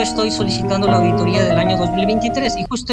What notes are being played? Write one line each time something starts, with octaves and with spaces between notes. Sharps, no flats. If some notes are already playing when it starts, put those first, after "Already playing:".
Already playing: A#3 D#4 F#5
D#4
A#2
G3
A2 F5
G#3
A#2 D#5
E5
D#4
F#5
D#4 F5
F5
E5
D#4 D#5
F5
G3 F5
F5